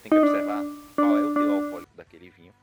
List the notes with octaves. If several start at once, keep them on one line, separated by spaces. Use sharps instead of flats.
D#4
D4
D4
D4